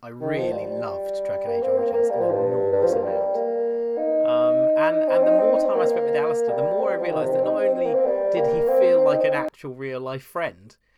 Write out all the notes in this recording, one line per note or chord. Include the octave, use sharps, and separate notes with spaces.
D#3
F3
G3
A#3
C4
A#3
A#3
G3
F3
G2
G2
F3
A#3
G3
A#3
D#4
D#4
C4
D#4
C4
D#4
C4
A#3
G3
C4
G3
F3
D#3
C3
C4
D#4
C4
C4
A#3
C4
G3
A#3
C4
C4
D#4
C4
D#4